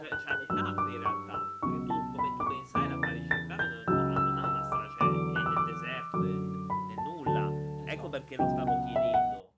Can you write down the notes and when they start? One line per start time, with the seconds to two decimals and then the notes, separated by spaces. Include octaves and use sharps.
0.12 F#6
0.30 F#6
0.50 G2 F#3 E6
0.78 D6
1.06 C#6
1.34 E6
1.63 C#2 B2 F#3 C#6
1.90 A5
2.19 B5
2.40 D6
2.46 C#6
2.75 E2 C#3 E3 D6
3.03 A6
3.31 A6
3.59 G6
3.88 C#2 C#3 F#3 E6
4.16 E6
4.44 E6
4.72 D6
5.00 E2 D3 F#3 D6
5.36 F#6
5.46 E6
5.57 D6
6.13 F#2 D3 F#3 D6
6.70 B5
6.98 A5
7.26 D2 D3 F#3 A5
8.39 C#2 B2 F#3 G5
8.67 F#5
8.96 E5
9.14 F#5